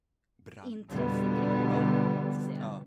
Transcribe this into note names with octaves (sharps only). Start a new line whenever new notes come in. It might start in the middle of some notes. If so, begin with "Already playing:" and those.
F2 B2 D3 F3 G3 B3